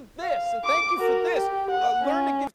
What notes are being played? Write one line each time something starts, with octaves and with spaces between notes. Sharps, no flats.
F5
D6
F#4 A#4
G4
F#5
C#4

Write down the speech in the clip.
this and thank you for this. Uh, learn to give